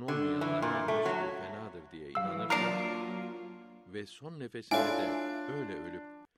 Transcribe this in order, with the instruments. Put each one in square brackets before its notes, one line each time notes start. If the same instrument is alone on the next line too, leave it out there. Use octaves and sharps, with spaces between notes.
[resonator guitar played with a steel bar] D3
E3
A#2
A3
F#3
[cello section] E3 F#3 [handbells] F5 E6
[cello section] F#3 A#3 F4 [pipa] D4 A#4 [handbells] F6 C7
[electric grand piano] D4 [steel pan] E4 A4 [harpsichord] F4 D5 F5 [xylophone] C#5 G#5